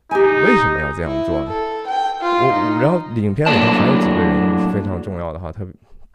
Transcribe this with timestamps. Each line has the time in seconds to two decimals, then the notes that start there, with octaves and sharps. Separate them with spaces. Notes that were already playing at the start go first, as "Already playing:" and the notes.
0.11 D#4 G4 G#5
1.06 E4
1.47 A4
1.88 G5
2.21 F4
2.53 D#4
3.46 A2 F#3 A#3 D4 D5 A5